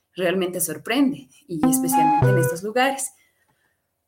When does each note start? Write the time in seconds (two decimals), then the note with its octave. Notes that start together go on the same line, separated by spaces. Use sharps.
1.63 C4
1.92 G#5
2.22 C3 B4